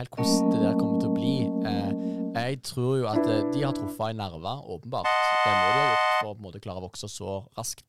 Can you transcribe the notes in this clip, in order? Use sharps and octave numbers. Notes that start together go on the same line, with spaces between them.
F#3 A3 A#3 C#4 A#4 D#5
D4 E4 B4
D#5 F#5 A5 C6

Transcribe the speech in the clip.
helt hvordan det der kommer til å bli. Eh, jeg tror jo at eh, de har truffet en nerve, åpenbart. Det må de ha gjort for å på en måte klare å vokse så raskt